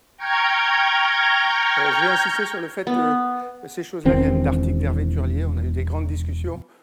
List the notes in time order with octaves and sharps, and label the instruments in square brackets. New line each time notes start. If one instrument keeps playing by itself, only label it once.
[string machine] G5 A#5 C#6 F6 G6 G#6
[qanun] B3
[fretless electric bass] E1 D#3 C4 C#4